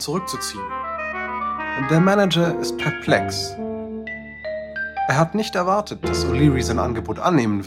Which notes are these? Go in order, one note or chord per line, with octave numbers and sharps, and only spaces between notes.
C4
G4
B4
C4
E5
D#5
F#4
B3
D5
D#4
G#4
C#4
B3 F4 A#4 B4
F6 G#6 C#7 D7 F7 G7
G2 F5
A3
B6
D#5
G6
G5
E2 A3 F4 F5 G5 G#5